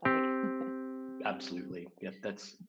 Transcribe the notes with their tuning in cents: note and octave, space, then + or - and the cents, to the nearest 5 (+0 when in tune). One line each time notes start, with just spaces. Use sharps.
C4 +0 G4 +0